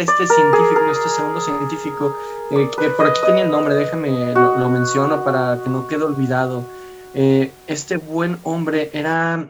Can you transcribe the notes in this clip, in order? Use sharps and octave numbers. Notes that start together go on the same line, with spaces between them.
D5
A#4
G#4
A#4
D5
B4
D#5
D#5
F#4